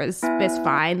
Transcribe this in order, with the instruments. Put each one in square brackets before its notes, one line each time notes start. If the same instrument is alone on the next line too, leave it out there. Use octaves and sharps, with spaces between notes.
[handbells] B3 E4 B4 E5 G#5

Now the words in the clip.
is is fine.